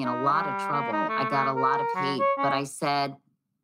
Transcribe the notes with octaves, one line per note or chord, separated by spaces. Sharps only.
D#4
G3
A#3
D#4
A3
A3
A#4
F#3
C#5
C#4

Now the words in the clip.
in a lot of trouble. I got a lot of hate, but I said